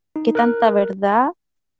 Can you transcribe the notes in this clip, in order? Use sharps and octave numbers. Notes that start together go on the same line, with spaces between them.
D#4
A#4 F#6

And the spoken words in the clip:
qué tanta verdad